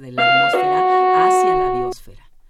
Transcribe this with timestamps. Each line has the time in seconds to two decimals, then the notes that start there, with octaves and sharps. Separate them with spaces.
0.18 F5
0.55 F#4